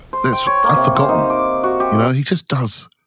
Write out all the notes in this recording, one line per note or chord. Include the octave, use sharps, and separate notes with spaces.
C5
G5
C#5
A#3
C3
C5
D#4
D6
F#4
G4